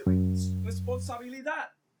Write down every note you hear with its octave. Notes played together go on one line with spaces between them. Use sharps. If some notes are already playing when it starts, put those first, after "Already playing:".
F#2